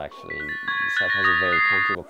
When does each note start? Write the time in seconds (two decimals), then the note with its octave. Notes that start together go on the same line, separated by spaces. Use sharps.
0.11 C#6
0.30 B6
0.40 F#6
0.49 A6
0.68 C#6 G#6
0.82 G#6
0.96 F#6 A6
1.10 A#6
1.24 D#6 A#6
1.52 F#6 C7